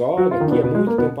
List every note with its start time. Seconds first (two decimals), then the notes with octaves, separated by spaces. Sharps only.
0.17 F#3 F#4
0.31 F4
0.40 D#3 D#4
0.47 D4
0.51 B2 B3
0.63 B2 B3
0.75 G#3
0.87 A#3
0.98 B2 B3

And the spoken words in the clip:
olha, aqui há muito tempo